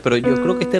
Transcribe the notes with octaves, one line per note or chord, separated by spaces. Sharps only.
B3